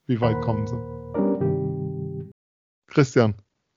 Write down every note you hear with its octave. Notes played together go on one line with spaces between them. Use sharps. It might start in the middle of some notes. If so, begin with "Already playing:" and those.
D#2 A#2 A#4 C5 F#5 B5
G3 B3 C#4 D4 A#4 D5
G2 C3 D#3 G3 G4